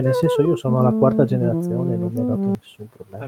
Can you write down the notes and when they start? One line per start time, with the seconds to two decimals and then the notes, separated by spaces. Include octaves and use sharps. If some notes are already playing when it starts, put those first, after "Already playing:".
0.04 C5
0.14 B4
0.24 B4
0.36 A4
0.45 F4
0.67 A3
0.77 A3
1.29 G3
1.39 F3
1.51 E3
1.61 F3
2.14 B3
2.34 G3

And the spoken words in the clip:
Nel senso io sono alla quarta generazione e non mi ha dato nessun Eh, problema.